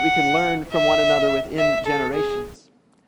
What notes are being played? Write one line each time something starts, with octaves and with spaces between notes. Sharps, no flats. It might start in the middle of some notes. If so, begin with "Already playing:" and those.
Already playing: F#5
E5
E5
A4
G#4